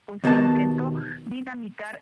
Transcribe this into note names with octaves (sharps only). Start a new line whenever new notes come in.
D#2 B2 A#3 A5